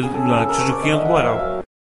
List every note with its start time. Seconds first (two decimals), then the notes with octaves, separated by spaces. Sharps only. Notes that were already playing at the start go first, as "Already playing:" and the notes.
0.03 C#3 G#4
0.14 A4
0.26 G#4
0.38 A4
0.49 A#4
0.60 C#5
0.72 D5
0.82 D#5
0.93 D3 E5
1.05 E3 F#5
1.16 F5
1.24 F3 E5
1.39 F#3 F5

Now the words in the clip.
na Tijuquinha do Boral.